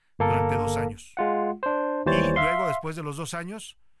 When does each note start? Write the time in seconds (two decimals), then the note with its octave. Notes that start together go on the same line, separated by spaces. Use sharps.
0.19 G1 A#3 A4 A#4
1.17 G#3 F4 F#5
1.63 D4 C5
2.06 D#2 E3 G3 C5 C#5 A6
2.36 E5 F5 C6